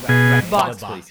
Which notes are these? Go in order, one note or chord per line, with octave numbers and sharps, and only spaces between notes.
B2 G#4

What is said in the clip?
Right, right. Box, the please.